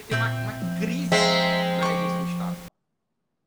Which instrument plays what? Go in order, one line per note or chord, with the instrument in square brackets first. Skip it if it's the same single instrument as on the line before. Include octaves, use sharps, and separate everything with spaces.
[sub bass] A#2 [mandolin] C4 E5 G6
[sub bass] F3
[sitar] G#3 C4 [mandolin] E5 F5 A#5
[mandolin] C#6 D6